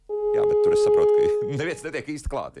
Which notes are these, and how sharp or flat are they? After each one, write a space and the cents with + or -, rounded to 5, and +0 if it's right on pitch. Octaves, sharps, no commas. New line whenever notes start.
G#4 +15